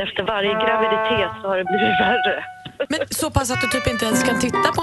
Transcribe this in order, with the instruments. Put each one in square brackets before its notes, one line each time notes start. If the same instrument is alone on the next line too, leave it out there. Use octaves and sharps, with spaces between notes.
[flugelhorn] A3
F#5
[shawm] F#4
D5
D5
[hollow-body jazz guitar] F2 B2 [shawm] C5
[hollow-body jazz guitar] G4 A#5 [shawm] D6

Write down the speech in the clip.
efter varje graviditet så har det blivit värre. Men så pass att du typ inte ens kan titta på